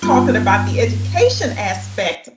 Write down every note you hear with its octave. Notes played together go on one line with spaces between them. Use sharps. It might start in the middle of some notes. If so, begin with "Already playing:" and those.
G2 B3 F4